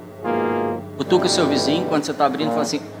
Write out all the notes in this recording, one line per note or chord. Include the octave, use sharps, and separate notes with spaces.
G#2 B2 A#3 F4 G#4
B2 D3 E3 G3 A3
A#2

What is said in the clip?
Cutuca seu vizinho quando você está abrindo e fala assim: